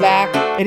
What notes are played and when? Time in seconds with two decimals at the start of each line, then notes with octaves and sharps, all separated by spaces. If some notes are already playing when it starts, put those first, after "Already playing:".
Already playing: D#3 C5
0.33 A3 D4 F#4 A4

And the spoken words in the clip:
back. It